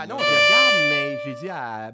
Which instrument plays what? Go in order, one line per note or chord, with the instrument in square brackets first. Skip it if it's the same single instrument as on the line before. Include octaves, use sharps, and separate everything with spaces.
[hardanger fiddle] D5